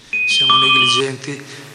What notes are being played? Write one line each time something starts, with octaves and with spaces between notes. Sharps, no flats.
D#7
G7
D6
D#7
F#7